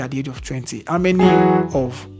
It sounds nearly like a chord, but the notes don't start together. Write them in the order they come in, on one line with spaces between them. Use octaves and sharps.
G#4 F#3 F#4 E3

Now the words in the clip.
at the age of 20, how many of